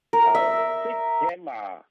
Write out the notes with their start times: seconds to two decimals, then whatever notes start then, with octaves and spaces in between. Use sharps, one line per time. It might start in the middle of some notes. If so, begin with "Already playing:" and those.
0.13 A#4
0.35 E5